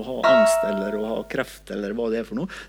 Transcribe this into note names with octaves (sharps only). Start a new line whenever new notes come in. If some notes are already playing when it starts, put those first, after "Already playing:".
E5 A#5 C#6 F6